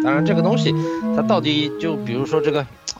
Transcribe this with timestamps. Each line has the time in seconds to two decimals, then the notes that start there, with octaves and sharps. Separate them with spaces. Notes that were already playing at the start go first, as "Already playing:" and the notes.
Already playing: D#4
0.10 E3
0.28 A3
0.46 D#3
0.65 E4
0.83 B4
1.01 A3
1.19 B2
1.37 D#4
1.56 G#4
1.74 G#3
1.92 B2
2.10 D#4
2.29 A4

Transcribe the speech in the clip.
当然，这个东西它到底就比如说这个，